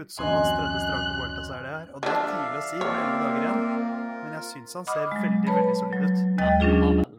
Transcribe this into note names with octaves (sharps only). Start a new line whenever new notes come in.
D1 F#2 E3 C4 D#5 G#5 C6 F#6
D3 F3 D4 D5 E5 F5
A#3 C4 F4 A#4 C#5
D#5 F#5 B5 D6 D#6 F6
F#3 G#3
B4 C#5 A5 B5
F#3
D#2 G#3 D#5 G5 A6
F#3 C#4 D4 F4 G#4